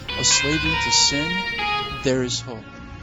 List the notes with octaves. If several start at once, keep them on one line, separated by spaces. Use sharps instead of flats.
B4
C5
B4
B4
A#4
G#4